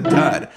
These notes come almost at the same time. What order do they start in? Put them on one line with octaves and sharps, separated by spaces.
E4 F3 D3 D#4